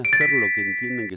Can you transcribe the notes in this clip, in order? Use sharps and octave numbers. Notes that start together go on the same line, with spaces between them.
D7
A6
B6